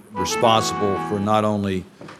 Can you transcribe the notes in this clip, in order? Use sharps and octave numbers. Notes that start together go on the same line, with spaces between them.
E2 B4
A4
A3
F#4
E3 F#4
E2
E2